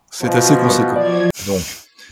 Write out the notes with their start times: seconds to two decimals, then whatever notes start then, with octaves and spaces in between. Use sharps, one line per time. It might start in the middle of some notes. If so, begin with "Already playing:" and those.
0.21 B2 F3
0.96 F3 D5 G#6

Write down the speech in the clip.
C'est assez conséquent. Donc,